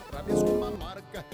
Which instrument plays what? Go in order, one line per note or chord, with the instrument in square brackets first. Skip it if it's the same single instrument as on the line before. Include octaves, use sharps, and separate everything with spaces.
[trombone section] F2 D3 F3 G#3